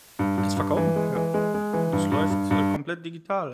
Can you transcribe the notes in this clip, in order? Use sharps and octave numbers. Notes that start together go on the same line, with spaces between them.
G2
G2
G2
E3
G#3
E3
G#3
G#3
E3
G2
G2
G2
G2